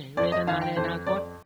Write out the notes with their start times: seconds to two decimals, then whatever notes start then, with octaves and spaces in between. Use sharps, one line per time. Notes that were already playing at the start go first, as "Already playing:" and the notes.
0.17 F2 D5
0.32 D#5
0.47 D#3 F5
0.62 G5
0.76 F2 C5
1.06 F2 D5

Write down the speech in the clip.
เวทนาในอนาคต